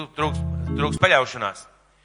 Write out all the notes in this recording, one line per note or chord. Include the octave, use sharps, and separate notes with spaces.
E2 C3 E3
D#3 A3 C#4 E4 G#4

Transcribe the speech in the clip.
trūks, trūks paļaušanās.